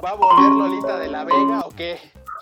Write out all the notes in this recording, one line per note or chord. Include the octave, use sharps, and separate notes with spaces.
A#5
C6
C#4 G4 C#5 C#6
G4 C#5
C#4 F4 G#4 C#5 C6